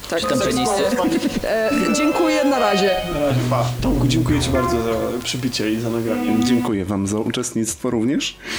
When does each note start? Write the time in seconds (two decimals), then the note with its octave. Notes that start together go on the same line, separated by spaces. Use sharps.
0.22 A3 C5 D#6
0.39 C#2
0.57 F#5
0.78 B4 C#5
1.67 D4 E6
2.11 C5 G#5
2.54 D#5 F#5
3.30 B2
3.79 G1
3.97 B2
4.28 D#2
4.55 F4
6.04 B3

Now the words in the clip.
Tak, Czy tam tak e, Dziękuję, na razie. Na razie, pa. Tomku, dziękuję Ci bardzo za przybycie i za nagranie. Dziękuję wam za uczestnictwo również.